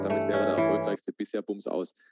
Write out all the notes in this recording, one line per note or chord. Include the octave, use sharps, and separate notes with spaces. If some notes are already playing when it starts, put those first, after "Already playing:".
Already playing: G2 E3 C#4
A3
C#4
E3